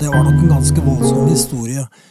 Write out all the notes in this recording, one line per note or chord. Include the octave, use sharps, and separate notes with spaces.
E2 D3 B5 G6
C3 A#3 G#4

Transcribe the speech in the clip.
det var nok en ganske voldsom historie.